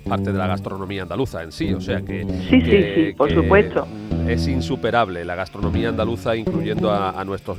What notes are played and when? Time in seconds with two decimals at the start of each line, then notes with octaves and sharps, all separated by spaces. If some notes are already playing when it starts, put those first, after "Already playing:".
0.06 G2
1.64 G2
1.68 F#2
1.89 G2
2.09 G2
2.23 G2
2.29 F#2
2.49 E2
3.30 E2
4.11 E2
5.63 E2
5.74 F#2
6.47 F#3
6.54 E3
6.77 E3
6.80 F#3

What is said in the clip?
parte de la gastronomía andaluza en sí, o sea que... Sí, sí, sí, por supuesto. Mm, es insuperable la gastronomía andaluza, incluyendo a, nuestros